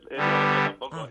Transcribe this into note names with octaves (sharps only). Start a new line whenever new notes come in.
D3 G3 B3